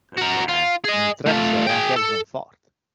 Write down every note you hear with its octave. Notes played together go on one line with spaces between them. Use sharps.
F#4 A#4
F4
G#4 D#5
A3 F4
G#4 G5
A4